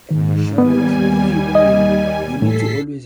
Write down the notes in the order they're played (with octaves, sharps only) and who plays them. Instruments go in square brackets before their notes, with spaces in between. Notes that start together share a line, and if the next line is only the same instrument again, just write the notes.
[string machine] G#2 [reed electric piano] D#3
[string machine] D#2 G3 G#5 [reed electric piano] B3
[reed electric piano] D#5
[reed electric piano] A2 [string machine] A4 B6 C7